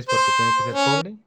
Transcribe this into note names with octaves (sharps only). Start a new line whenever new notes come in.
C5
C#4